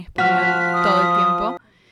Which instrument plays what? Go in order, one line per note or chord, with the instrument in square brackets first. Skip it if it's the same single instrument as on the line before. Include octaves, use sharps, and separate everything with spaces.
[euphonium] F3 [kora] F#4 [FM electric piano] F6 B6
[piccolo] D#6